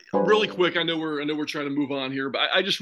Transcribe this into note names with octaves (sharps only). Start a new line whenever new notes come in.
G3 D4 F#4 B4 C5 G#5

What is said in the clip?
really quick. I know we're I know we're trying to move on here, but I, I just